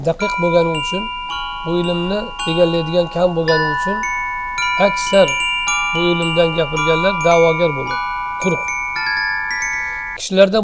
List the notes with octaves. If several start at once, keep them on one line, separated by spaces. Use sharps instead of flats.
B5 F6 D7
F7
G#5 C#6 F6 F#7
F7
G#5 C#6 F#6 F7
B5 F#6 A6
C#7
B5 F6 D7
F#7
F7
D7
F7
G#5 D6 F6 D7
F#7
F7
B5 D6 F6 D7
D7
C#7
G#5 B5 D6 F#6
D7
C#7
A5 F6 A6
G#6
A6
B6
C#7
B6